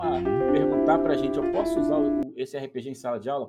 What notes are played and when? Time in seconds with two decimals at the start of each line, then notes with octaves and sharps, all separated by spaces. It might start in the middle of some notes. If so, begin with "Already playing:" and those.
0.03 F4
0.25 G4
0.40 C4
0.48 D4
0.72 E4
1.42 F4
1.58 E4
1.76 D4
1.94 D4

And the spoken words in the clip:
a perguntar para a gente: eu posso usar o, esse RPG em sala de aula?